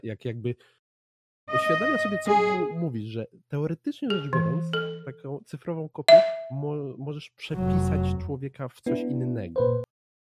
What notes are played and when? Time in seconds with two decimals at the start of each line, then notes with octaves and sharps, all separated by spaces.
1.50 D#5
2.27 G#4
4.10 G#4
4.33 E3
4.73 A4
6.08 E5
7.52 F1 F#3
8.86 B3 D4 E4
9.56 A#2 B4 C5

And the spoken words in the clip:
jak jakby uświadamia sobie, co mu, mówisz, że teoretycznie rzecz biorąc, taką cyfrową kopię mo, możesz przepisać człowieka w coś innego.